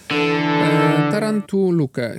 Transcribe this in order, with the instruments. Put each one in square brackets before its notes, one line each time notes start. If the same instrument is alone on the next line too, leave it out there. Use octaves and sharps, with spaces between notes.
[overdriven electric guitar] D3 [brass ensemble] E3 A4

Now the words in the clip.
E, Tarantulukę.